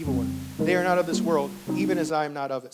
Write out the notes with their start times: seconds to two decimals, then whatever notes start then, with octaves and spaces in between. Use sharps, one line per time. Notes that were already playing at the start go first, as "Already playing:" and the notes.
0.04 F2 C#3 G3 C4
0.59 C3 F3 G#3 D#4 A#4
1.12 G3 A#3 F4
1.67 C#3 G3 C4 D#4